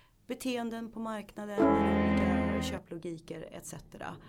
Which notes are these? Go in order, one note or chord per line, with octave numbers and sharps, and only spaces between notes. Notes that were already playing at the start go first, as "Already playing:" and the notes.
E2 G#3 C4 C#4 E4 A4